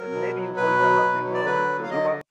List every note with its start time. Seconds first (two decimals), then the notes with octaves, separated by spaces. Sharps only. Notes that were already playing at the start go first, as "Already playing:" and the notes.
Already playing: F#3 A#4
0.12 B2
0.35 F#3
0.57 B2 B4
0.79 F#3
1.01 B2
1.23 F#3
1.34 D5
1.46 D3 B4
1.68 F#3
1.83 F5
1.90 D3 D#5